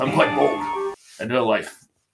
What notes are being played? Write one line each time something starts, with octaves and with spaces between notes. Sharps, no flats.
D#3 G3 G#3 F5
D4 G#4 D5 A5
C#6
A#5
G4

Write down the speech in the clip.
I'm quite bald in real life